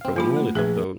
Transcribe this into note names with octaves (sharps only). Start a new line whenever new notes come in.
C4 F5
F3 A#3 F4 B5
A3
A#1 G#4 B4 E5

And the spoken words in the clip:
провернули. Тобто,